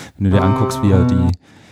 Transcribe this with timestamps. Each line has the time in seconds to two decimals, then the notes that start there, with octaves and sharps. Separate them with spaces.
0.31 C3
0.86 B2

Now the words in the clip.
wenn du dir anguckst, wie er die,